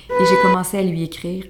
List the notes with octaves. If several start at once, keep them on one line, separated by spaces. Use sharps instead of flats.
B4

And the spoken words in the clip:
et j'ai commencé à lui écrire.